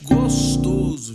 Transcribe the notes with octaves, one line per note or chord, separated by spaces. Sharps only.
A#1 A#2 D3 C4